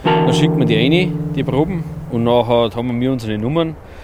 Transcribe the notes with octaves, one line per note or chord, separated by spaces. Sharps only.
D3 E3 F#4 A#4 A5 B5